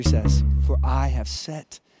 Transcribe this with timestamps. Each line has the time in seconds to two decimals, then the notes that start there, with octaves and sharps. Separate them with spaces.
0.06 D#2
0.25 C#2